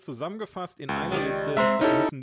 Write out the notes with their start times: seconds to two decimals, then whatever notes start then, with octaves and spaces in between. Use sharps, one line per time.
0.89 C#2
1.12 D#3 G4 D5
1.57 G#3 C4 E5 A#5 C6
1.81 C#4 D#4 E4 G4 A4